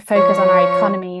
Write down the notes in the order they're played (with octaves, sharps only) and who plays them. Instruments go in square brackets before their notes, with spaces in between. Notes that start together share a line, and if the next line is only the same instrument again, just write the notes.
[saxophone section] F3 C#5